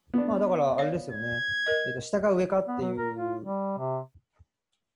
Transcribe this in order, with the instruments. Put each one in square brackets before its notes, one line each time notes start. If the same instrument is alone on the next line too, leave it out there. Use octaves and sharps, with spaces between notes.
[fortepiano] B3 D4
[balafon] C#5 D5 F5
[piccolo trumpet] G#6
[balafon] A#4 D#5
[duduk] B3
F#3
A#4
F4
G3
C3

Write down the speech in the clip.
まあ、だから、あれですよね。えっ、と、下か上かっていう